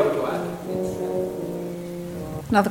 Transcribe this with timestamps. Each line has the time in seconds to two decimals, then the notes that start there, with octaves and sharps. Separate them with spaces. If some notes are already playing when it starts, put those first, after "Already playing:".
Already playing: F#3 A3 D4 F#4 B4
0.29 F3
0.64 E2 B2 F#3 G3 A#3 D4
1.00 F#3
1.36 F3
2.08 F#2 D#3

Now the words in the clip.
want to add. Another